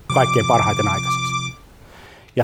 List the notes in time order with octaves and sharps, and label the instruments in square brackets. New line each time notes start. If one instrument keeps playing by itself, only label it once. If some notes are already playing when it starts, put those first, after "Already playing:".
[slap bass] C3 F3 [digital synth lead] D6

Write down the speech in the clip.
kaikkein parhaiten aikaiseksi. Ja